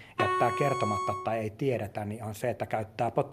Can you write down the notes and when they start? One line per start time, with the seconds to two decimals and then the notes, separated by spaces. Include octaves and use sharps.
0.20 F#4 C#6